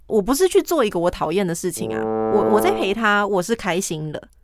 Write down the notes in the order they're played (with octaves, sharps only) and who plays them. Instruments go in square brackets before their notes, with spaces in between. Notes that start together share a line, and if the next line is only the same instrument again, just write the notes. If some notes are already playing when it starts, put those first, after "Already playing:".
[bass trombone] A2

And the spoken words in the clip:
我不是去做一个我讨厌的事情啊，我我在陪他，我是开心的。